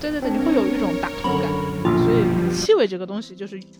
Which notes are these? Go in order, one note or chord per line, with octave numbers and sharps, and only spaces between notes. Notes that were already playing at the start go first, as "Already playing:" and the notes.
C4 D4 A#4 C#5
F#2 D3 B5
A#1 B2 F3 G3 F4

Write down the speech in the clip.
对对对，你会有一种打通感。嗯，所以气味这个东西就是